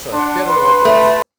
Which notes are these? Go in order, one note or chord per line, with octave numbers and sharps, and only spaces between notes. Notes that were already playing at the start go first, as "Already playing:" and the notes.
D4 F#5 C6
B4
A3 F#4 C6